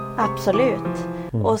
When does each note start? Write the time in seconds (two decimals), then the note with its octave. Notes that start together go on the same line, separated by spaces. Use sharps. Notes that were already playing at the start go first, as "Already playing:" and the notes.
Already playing: C3 G#3 D#6
0.22 C3 C#6
0.54 E3 D6
0.85 F3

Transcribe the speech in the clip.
absolut. Och,